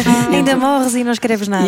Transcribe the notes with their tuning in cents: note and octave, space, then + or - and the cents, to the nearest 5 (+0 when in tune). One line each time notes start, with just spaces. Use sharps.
A#3 +45